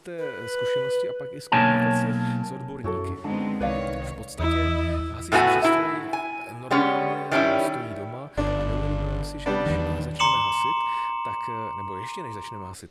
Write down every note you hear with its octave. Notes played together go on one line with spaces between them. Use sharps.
B4
B1 B2 A#3 C#5 G#5 A5
F#2 E4 F#4 A4
D3 G#3 B3 C4 D#4 A5
C2 D#3 B4 C#5 D5 F5
E2 E4 D#5
A2 A3 B3 F#4 G#5
E4
G#5
G3 G#3 B3 C#4
D#3 G3 C#4 E4
G1 D4
G3 B3 D4
E2 D#3
A#5 C6 D6 C#7 E7 F#7